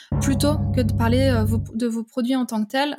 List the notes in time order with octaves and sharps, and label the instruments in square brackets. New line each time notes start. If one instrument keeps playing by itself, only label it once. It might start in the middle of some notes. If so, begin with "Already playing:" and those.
[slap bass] G1 C#2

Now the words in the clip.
plutôt que de parler euh, de vos produits en tant que tels.